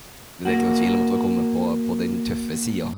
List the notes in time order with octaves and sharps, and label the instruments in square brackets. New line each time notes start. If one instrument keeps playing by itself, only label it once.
[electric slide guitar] A#3 F#4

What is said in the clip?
det er ikke noe tvil om at vi har kommet på, på den tøffe sida